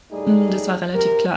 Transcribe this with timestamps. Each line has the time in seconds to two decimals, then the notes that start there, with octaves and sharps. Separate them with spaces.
0.11 A2 G3 A3 D#4 G#4
0.93 C3 G4 A#4